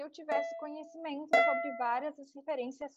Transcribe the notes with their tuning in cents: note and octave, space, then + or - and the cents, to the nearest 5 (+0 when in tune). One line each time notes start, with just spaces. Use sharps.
E5 +20
E5 +45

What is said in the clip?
eu tivesse conhecimento sobre várias referências